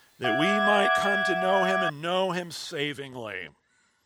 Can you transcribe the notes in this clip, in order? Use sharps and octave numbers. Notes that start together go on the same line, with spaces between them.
E5 F#5 D6 G#6